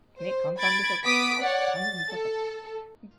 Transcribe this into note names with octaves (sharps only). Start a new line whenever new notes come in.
C5
B5 G#6 A6 D7
B3 D6 D#6 B6 D7
C#5 D5 F#5
A6
A4